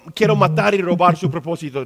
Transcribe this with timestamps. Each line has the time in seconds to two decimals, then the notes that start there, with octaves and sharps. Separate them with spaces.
0.23 D#3
0.36 C#3
0.48 D#3
0.91 F3
1.08 D#3
1.25 C3